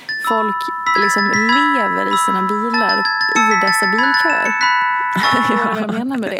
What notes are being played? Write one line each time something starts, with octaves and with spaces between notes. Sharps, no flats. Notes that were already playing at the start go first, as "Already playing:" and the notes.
A6
B5 E6
B5 E6 B6
G#6
A6
A6
B6
B5 E6 G#6
B5 E6
A5 E6 A6
A6
G#6
A6
A5 E6 C#7
B6
A6
A6
B5 F#6 G#6
A6
E7
C#7
B5 F#6 B6
G#5 C#6 E6 A6